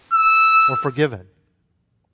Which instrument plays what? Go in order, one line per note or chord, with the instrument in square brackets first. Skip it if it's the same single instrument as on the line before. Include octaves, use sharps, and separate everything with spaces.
[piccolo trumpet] E6